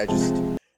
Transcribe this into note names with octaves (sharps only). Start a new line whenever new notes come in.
C3 F3 G#3 A5